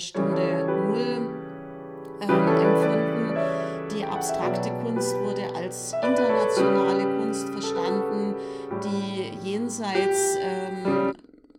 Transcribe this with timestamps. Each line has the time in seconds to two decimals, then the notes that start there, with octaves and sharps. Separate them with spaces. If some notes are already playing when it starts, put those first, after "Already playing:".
0.14 C#3 E3 G3 A4 C#5
0.32 A4 C#5
0.50 A4 C#5
0.68 G4 B4
2.29 C#3 E3 G3 G4 B4
2.47 A4 C#5
2.64 B4 D5
2.82 B4 D5
3.29 D5
3.36 C#5 E5
4.02 G5
4.16 F#5
4.29 E5
4.42 B2 F#3 B4 D5
4.96 G4 B4
5.93 E5
6.03 B4 D5
6.18 B4
6.29 A4 C#5
6.56 C#3 G3 G4 B4
7.63 A4
7.75 B4
7.87 F#4 A4
8.70 A2 G3 G4
9.95 G4
10.85 C#3 G3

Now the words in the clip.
Stunde Null ähm, empfunden. Die abstrakte Kunst wurde als internationale Kunst verstanden, die jenseits ähm,